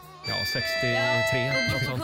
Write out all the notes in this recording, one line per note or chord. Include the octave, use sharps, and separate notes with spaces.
A6 D7
E5
A5
G6 C7